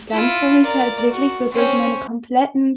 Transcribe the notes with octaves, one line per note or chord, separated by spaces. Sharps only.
E4 F4
A#4 D5
F#4
C4 C#4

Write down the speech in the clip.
Pflanze mich halt wirklich so durch meine kompletten